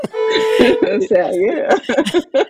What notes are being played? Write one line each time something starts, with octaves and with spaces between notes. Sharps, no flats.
A4 B4